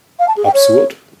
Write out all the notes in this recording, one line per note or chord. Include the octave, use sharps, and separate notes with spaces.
F5
A5
G#4
G5
C#5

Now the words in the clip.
absurd